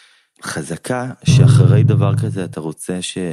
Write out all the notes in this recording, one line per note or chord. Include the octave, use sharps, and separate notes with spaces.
A2 C3 D#3